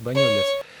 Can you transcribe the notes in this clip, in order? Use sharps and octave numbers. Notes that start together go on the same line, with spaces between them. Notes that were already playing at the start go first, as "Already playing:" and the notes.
C#5